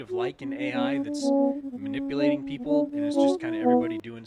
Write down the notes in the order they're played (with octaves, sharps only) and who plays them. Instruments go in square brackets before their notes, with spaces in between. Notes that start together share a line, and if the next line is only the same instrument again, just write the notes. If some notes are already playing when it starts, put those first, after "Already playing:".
[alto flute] F#4
C#4
D4
[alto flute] B3 [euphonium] C#4
[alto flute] C#4
D4
[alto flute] B3 [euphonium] C#4
[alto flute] B3
D4
C#4
B3
C#4
[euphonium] D4
[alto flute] B3
[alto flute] C#4 [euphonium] D4
[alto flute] D4
[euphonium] C#4 [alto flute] E4
[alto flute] F#4
E4
[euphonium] B3